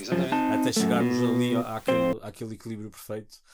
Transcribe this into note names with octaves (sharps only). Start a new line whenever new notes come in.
F#2 F3
C4 D#4 A5
F#2 A3
B2
F2 C4 C5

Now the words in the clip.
Exatamente. até chegarmos ali àquele, àquele equilíbrio perfeito.